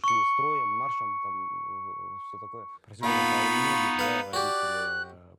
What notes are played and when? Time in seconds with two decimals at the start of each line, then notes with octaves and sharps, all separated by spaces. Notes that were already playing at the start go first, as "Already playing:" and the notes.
0.04 C#6 C#7
3.03 A#2 B3 D#4 F4 B5 C#6
3.99 B4 F5
4.33 F#4 G4 D5 F#6